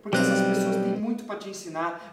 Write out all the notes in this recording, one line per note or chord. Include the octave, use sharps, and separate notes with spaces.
B1 G3 C4 A#5 F#6